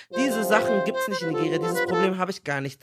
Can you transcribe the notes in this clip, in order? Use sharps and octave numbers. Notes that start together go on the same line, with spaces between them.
G2 F3 A3 C4 F4 C5
C5
B4
C5
C5
C5
G2 F3 B3 F4 B4
A4
A4
B4
B4
A4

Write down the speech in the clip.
Diese Sachen gibt's nicht in Nigeria. Dieses Problem habe ich gar nicht.